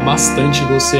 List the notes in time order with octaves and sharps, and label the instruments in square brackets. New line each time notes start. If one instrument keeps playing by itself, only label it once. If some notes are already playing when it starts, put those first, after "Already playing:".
Already playing: [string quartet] E3 G3 A#3 D4 F4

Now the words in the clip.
bastante você